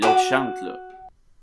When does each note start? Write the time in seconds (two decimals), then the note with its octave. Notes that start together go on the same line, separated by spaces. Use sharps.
0.02 F#4 D6